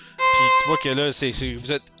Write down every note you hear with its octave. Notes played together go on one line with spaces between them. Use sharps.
C5